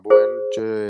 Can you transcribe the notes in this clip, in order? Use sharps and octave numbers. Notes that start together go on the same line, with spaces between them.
G#4 C5